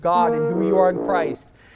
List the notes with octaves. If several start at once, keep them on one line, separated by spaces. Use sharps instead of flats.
A#3
E2
A#1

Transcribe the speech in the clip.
God and who you are in Christ,